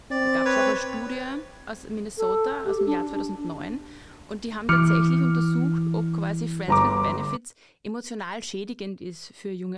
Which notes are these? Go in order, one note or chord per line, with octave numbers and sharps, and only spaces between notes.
C4 D5
B4 C#5
A4
G4
D4
E3 D6 F6 C#7
G1 A#5 D6